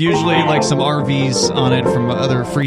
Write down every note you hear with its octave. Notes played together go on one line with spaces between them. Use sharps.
C6
A2 G5 A#5
A5 C6
F3 G5 A#5
F5 A5
A3 A4 C5
F3
G2
G3
A4
F2 A#4
A4
G1
A#4
F3 A4 C5
F2
C2